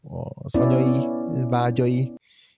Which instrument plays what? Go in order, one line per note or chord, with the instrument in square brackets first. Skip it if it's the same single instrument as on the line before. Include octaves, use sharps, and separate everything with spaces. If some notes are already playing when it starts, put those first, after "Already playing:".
[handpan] B3 C#4 E4 D5